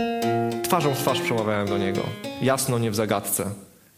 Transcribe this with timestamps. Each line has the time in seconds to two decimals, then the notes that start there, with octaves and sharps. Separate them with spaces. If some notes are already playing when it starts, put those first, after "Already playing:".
Already playing: A#3
0.22 A#2
0.52 A#2
0.81 C4
1.08 F3
1.38 G#2
1.67 F3
1.95 G#3
2.24 C#4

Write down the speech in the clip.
Twarzą w twarz przemawiałem do niego. Jasno, nie w zagadce.